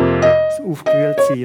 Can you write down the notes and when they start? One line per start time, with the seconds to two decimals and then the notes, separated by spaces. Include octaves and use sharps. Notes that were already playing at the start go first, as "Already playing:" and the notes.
Already playing: F2 C3 F3 A#3
0.22 D#5
0.86 D#5
1.18 C#5